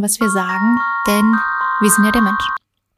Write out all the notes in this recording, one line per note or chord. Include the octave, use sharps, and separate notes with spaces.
C#6 F6
A#5 A#6
C#6 F6
C6
D#6 G6
C6
D#6 G6
C#6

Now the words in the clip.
was wir sagen, denn wir sind ja der Mensch.